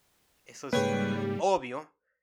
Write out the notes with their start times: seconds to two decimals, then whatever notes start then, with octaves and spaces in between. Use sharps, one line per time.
0.73 G#2 C#3 G3 A#3 G#4 B4 C#5 G5